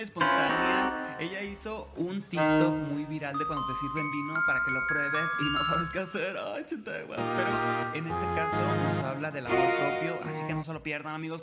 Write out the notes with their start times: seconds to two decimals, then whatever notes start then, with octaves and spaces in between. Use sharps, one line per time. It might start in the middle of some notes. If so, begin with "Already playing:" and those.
0.21 C#4 E4 F4 B4 C5
0.49 C4 D#4 F#4 G4 A4
2.37 D#3
3.34 D#6
3.57 C6
3.97 C#7
4.36 F6
4.69 C#7
4.89 G#6
5.14 D6
5.43 F7
5.56 E6
7.17 A#2 D#4 F4 G4
8.10 F2 G#4
8.52 G#2 D#3 F3
9.47 F4 F#4 A#4 D#5 F5
10.22 D#3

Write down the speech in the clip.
espontánea. Ella hizo un TikTok muy viral de cuando te sirven vino para que lo pruebes y no sabes qué hacer. Ay, chutaguas. Pero en este caso nos habla del amor propio, así que no se lo pierdan amigos,